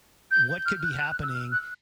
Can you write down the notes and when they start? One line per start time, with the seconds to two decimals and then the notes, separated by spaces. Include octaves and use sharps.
0.31 G6
0.66 F6
0.83 F#6
1.00 F#6
1.12 F#6
1.23 E6
1.34 F6
1.52 F#6